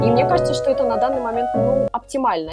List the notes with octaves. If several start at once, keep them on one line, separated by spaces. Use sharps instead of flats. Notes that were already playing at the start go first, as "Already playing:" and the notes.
Already playing: C#2 B2 F#3 C#4 A4 C#5
G#5
F#5
E5
B4 D#5
C#5 E5
E5
D#5 F#5
E5 G#5
D#5 F#5
B2 G#3 C#4 C#5 E5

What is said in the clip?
И мне кажется, что это на данный момент, ну, оптимально.